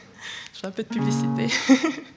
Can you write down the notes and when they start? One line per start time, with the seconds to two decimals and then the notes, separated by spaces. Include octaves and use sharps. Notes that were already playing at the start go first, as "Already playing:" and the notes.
0.90 A#3
0.98 C#3
1.06 A#2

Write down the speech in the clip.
je fais un peu de publicité.